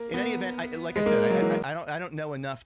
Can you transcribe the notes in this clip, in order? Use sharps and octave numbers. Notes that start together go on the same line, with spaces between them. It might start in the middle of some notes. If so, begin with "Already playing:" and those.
Already playing: A#3
B3
G#3
A#3
F#3
E3